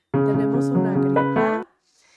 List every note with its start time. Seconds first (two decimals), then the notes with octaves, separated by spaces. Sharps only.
0.14 C#3
0.34 C#3
0.54 C#3
0.75 F#3
0.95 C#3
1.16 B4
1.36 A3